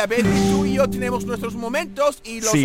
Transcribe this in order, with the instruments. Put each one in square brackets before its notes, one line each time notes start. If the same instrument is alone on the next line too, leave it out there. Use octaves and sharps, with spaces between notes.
[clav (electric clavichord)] A1 G2 [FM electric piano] G3 [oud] G4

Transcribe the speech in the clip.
a veces tú y yo tenemos nuestros momentos y los Sí.